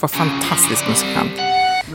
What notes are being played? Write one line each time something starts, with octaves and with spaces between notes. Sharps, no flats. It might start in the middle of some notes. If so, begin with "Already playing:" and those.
F2 C#3
F3
C#3 D5
G3 C4
F#5